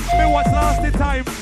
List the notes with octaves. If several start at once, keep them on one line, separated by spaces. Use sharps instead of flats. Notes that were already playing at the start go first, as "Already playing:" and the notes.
F5